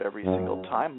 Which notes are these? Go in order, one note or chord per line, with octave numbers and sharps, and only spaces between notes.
F#2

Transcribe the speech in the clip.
every single time,